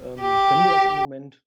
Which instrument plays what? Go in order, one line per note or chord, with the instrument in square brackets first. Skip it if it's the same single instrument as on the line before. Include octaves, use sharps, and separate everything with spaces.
[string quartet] G4